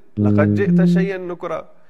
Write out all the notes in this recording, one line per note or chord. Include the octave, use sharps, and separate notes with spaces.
G#2
F3